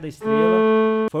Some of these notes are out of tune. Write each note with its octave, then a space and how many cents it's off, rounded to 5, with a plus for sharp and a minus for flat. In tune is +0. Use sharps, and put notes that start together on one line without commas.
A3 -5